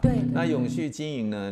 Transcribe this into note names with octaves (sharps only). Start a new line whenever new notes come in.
B2 D#3 B3 C#4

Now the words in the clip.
对、嗯。那永续经营呢？